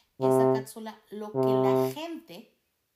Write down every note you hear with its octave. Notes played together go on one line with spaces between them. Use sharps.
C3
C3